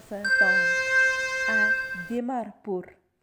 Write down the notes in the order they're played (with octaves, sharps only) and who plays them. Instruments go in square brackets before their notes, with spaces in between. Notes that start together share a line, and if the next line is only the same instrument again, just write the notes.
[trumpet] C5 [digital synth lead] G6